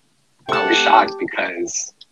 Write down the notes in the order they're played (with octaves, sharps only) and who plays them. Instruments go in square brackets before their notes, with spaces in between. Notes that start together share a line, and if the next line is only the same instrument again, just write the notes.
[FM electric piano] A3 C4 [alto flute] G4 [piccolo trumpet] F#5 [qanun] A5 C#6